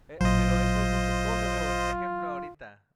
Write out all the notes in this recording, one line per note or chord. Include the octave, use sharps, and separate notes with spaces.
A1 A#2 F#3 F4 C5 D#5